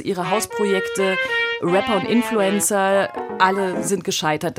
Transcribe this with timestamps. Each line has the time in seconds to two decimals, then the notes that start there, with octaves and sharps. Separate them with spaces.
0.21 F#3
0.51 A#4
0.99 C5
1.29 A#4
1.68 C4
2.05 A3
2.36 E3
2.92 F5 G#5 C6
3.16 B3 F#4 A4 A#4
3.29 G#3 F#4 A4 A#4
3.42 B5 C#6 E6 B6 C7
3.58 F5 A#5 G6
3.73 F3 G#3 A3 B3 C4 E4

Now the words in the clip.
Ihre Hausprojekte, Rapper und Influencer, alle sind gescheitert.